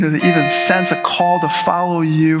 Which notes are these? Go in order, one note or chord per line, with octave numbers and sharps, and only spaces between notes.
F4 D#5
A5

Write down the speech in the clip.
to even sense a call to follow you